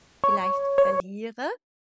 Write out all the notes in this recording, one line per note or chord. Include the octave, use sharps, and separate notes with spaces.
C#5
C#5